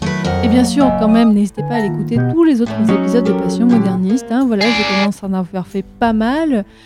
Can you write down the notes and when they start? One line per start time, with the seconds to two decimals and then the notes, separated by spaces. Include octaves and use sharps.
0.02 D#3 F#3 A3 E4 B4
0.24 F2 A#4 F#5
0.53 A#3
0.80 C#3 D#5 G#5 E6
1.09 D#6
1.57 D3 B4 G#5
1.73 E5 F#5 A5 A#5 A#6
1.87 D#3 A#3 F4
2.15 B2 B3 G4 D#5 F#5 G6
2.66 A2 A3 C#4
2.89 F#3 C#4 D#4
3.25 G4 A4 A#4
3.69 A#2 D3 G4
4.10 A#3
4.61 G#4 D5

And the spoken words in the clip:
Et bien sûr, quand même, n'hésitez pas à aller écouter tous les autres épisodes de Passion moderniste. hein. Voilà, je commence à en avoir fait pas mal.